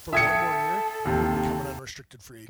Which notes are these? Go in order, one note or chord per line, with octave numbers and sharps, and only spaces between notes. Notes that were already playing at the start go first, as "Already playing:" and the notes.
A4 E5 G5 D#6 G#6 C#7
D#2 C3